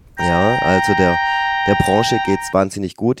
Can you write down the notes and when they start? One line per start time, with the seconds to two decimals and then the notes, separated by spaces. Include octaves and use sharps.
0.18 G5 A#5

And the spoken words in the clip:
Ja, also der, der Branche geht's wahnsinnig gut.